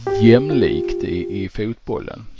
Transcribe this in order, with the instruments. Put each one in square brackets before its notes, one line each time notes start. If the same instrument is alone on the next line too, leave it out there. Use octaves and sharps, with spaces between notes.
[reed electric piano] G4
F4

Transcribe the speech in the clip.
jämlikt i, i fotbollen.